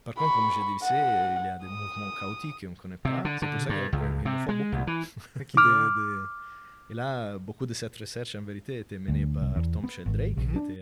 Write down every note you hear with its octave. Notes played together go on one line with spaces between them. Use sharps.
B5 C#6
F#5
D#6
C3
D3
D3
G2
C#2
C3
G#3
C2
E3
D6 F6
D2
C2
E2
B3
G#1
A#1
D4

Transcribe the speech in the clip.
par contre, comme j'ai dit, c'est, il y a des mouvements chaotiques qu'on ne connaît pas. C'est pour ça Mhm. qu'il il nous faut beaucoup. Ok, de- ouais. de- Et là, beaucoup de cette recherche, en vérité, était menée par Tom Sheldrake, Mhm. qui était